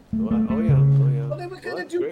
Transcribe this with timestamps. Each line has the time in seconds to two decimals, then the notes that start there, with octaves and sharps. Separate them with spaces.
0.13 A3
0.31 A3
0.50 A3
0.68 C#3